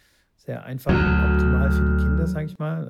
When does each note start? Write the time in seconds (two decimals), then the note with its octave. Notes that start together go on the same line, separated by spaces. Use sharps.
0.89 D2 F#3